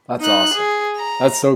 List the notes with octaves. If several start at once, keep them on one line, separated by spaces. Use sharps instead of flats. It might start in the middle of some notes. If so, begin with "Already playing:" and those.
D#4 F#6
G#4
A#5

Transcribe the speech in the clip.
That's awesome. That's so